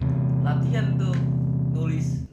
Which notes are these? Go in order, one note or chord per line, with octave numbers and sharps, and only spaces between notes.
E2 C3